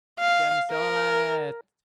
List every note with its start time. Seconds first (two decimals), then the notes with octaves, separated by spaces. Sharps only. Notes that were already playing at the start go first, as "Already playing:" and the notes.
0.20 F5
0.71 A#4